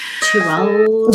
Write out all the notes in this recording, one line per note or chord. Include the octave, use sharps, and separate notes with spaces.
D#5
G#5
A4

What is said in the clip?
Too old.